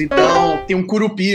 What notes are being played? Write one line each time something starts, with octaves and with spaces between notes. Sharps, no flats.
C#4
F#4
C4
C5
G4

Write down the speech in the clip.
Então, tem um Curupi.